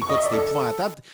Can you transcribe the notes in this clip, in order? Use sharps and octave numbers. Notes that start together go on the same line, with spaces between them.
C#6
D#5
E5
D5
A4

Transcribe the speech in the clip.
Écoute, c'était épouvantable.